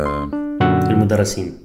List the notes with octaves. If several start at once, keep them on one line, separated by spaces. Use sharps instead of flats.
C6
D4
F#2 A#2 D3 F#4 F#5 E6